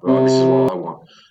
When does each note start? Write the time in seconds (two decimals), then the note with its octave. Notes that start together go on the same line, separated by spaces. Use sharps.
0.07 C3